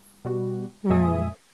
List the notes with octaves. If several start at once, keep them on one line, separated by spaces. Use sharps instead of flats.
B2 G3 F#4
F2 A#2 G#3 E5 G#5 D#6